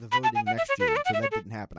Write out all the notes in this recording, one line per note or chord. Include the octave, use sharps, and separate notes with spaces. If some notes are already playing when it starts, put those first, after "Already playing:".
B5
A5
G#5
F#5
E5
C#5
B4
A4
D5
F#5
E5
C#5
A4